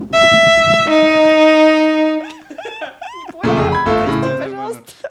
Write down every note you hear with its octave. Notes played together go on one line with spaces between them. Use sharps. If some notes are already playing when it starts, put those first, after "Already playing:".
E5
D#4
A#2 C#3 F3 A3
F1 F2 G#4
B5 G#6
G1 A3 F4 A4 E6
A2 C#3
C5